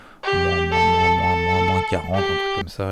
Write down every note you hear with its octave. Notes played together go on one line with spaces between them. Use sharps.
G4
A4
A4
G4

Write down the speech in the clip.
moins, moins, moins, moins, moins, moins 40, un truc comme ça.